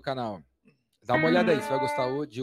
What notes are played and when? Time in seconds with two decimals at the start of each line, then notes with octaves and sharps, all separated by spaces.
1.14 D#4
1.25 B3
1.36 A3
1.48 G#3
1.59 D4